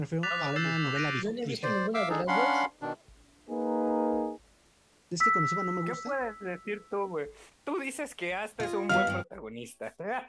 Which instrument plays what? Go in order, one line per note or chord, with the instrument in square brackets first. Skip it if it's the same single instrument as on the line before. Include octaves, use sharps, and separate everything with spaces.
[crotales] D6 F#6 A6 B6 F7
E6 F#6 G6 A6 C7 E7
F#6 A#6 D7 D#7
[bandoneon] C5 D5
E5 F5 D6 E6
D#3 D4 D#4 G#4 A4
C#4 D4 F5 F#5 B5 C6
B2 D#3 D4
[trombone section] A#3 D#4 G#4 A#4 B4
[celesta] E6 B6
[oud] F4 [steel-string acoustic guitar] G#4 D#5
[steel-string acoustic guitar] D#3 G3 B3 [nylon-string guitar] D#5 F5 [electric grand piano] F6
[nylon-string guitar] G2 [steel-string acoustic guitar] F3 C4